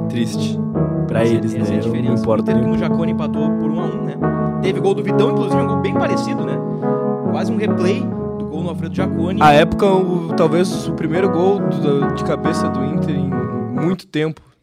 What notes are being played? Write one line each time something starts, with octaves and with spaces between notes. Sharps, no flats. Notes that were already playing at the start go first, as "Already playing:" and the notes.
Already playing: A2 E3 A3
G#2 D#3 A3
E2 D#3 F#3 B3 E4
G#2 E3 A3 E4
F#2 E3 A3 C#4
A2 F#3 A3 C#4 E4
E2 D#3 A3
F#2 C#3 E3 A3
E3 A3 E4
D#3 G#3 B3 F#4
E2 D#3 A3 D#4 F#4
C#3 E3 G#3 C#4
C#3 G#3 C#4 F#4
F#2 C#3 F#3 C#4
B2 A3 C#4 E4
D#3 G#3 B3 F#4
C#3 G#3 B3
A2 F#3 A3 E4
A2 F#3 B3 D#4 F#4
E2 C#3 G#3
F#2 D#3 F#3
F#2 C#3 E3 A3 E4
E3 A3 E4
E3 G#3 B3 F#4
B2 A3 C#4 F#4
E2 C#3 G#3 B3 E4
G#2 F#3 B3 D#4 F#4
D#3 F#3 A3 E4
E2 C#3 G#3 D#4 F#4
F#2 E3 A3 D#4 F#4
F#2 D#3 F#3
A2 G#3 B3 F#4
C#3 F#3 B3 F#4